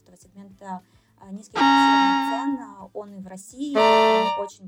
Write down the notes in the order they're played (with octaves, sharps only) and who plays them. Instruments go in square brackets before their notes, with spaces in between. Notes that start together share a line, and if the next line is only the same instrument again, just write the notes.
[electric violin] C#4 A#5
[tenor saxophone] A3 [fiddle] D5 A#5